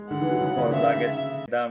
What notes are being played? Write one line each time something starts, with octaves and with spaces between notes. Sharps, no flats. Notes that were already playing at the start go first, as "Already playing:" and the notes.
Already playing: G#3
D3 F#5
E3
F#3
C#3
C#3
D3 E5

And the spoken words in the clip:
Hola, ¿qué tal?